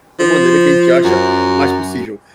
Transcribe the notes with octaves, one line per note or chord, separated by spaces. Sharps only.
F3
F#2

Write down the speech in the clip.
da maneira que a gente acha mais possível.